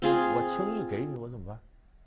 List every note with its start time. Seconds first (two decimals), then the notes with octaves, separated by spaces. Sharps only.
0.02 C4 F4 G#4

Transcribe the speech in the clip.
我轻易给你，我怎么办？